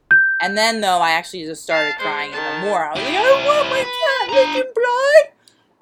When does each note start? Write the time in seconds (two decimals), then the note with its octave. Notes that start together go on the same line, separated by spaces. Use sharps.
0.11 G6
1.69 F5 A5
1.98 G#3 C5
2.31 D#3 A5
2.96 E4 G4
3.82 B4
4.29 D4 A#5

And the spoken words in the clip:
And then though, I actually just started crying even more. I was like, "I don't want my cat licking blood."